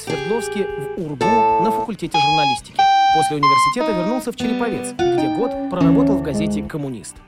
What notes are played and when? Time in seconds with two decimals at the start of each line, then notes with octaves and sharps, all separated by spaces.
0.07 G4 G#4
1.21 A2 A4
2.14 G#5
2.79 G5
3.43 C6
3.80 D#4
4.40 G3 B3
4.99 F4 F#5
5.18 D#4 G5
5.41 C#4
5.80 D2 E3 C#4
6.34 G#3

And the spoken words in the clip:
Свердловске в УРГУ на факультете журналистики. После университета вернулся в Череповец, где год проработал в газете «Коммунист».